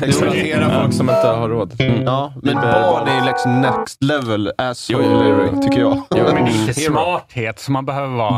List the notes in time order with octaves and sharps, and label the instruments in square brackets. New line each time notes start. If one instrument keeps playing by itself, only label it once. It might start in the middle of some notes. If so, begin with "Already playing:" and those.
[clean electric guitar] G2 D3 D#3 F3 F#3 G#3
G#2 B2 E3
G3 A#4 E5
D#2
[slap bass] C3
[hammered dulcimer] C#4 A#4 D5 F#5
F#4 B4 G5 A#5
E3 A3 B3 A#4
[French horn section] C#4 B4
C#4
D3 E3 F#3